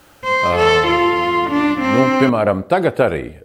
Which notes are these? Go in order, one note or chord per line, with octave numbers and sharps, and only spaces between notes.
C5
A4
F4
D4
C4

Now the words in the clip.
Uh, nu, piemēram, tagad arī